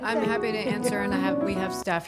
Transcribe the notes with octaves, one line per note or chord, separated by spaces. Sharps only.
A4
A2 E3 G#4
F#4
A2 E3 A3
B3
A2 E3 B3
B3
B2 C#4
D4
B2 E4
F#4